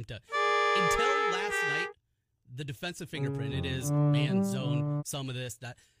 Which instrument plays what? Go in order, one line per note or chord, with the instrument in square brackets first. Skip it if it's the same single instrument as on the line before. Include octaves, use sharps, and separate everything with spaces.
[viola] G#4 A#4 [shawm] D5
[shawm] A4
G4
[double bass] C#3
F2
D3
G3
D3